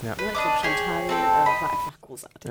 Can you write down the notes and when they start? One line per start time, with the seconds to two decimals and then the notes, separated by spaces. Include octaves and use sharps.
0.19 B4
0.35 D4 D#5 D6
0.63 G4 G#4 C#5
1.09 C4 A4 G5
1.46 D#5 B5